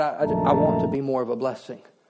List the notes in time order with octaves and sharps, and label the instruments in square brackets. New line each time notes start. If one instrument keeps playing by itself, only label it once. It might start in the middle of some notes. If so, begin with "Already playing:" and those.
[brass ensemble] A#1 F#2 D#3 A3 A5 A#5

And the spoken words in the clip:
I, I, I want to be more of a blessing.